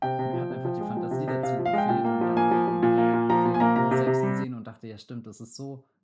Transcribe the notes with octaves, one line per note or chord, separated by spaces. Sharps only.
C3 G5
C3
F3
C3
F3
G#3
F3
C3
C3
C3 F5
F3
F5
G#3 G5
A#2 G5
A#3
F3
A#3 G#5
F3
F3
A#2
A#3
A#2
F3 A#5
A#2
G#5
A#3 A#5
C3 A#5
C3
C3
G3